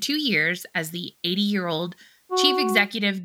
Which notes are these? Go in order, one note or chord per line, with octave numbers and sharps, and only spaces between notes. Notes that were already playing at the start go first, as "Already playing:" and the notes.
F#4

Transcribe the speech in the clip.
two years as the 80 year old chief executive